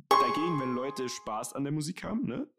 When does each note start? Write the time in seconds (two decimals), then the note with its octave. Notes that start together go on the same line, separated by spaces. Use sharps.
0.11 G#4 C6 C#6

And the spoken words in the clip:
dagegen, wenn Leute Spaß an der Musik haben, ne?